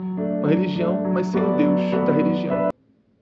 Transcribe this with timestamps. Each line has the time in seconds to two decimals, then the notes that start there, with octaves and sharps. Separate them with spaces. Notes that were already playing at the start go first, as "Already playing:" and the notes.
Already playing: F#3
0.17 A3 D4
0.46 F#3
0.75 A3 D4
1.05 F#3
1.34 B3 F#4 A4 D5
1.63 F#3
1.92 B3 F#4 A4 D5
2.21 F#3
2.50 D4 B4 E5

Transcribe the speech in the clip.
Uma religião, mas sem o Deus da religião.